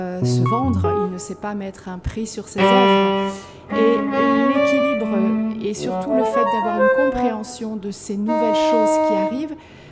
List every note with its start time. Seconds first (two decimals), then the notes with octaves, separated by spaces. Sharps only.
0.22 B2
0.46 C#6
0.64 F#2
0.84 G#4
2.57 G3
3.68 G#3 C#4
4.10 C#4
4.55 D5
4.96 A3
5.72 D2
5.86 F#3
6.07 A3
6.19 A4
6.33 C#5
6.46 A#5
6.61 F4
6.79 C5
6.96 C5
7.12 B3
8.28 D#4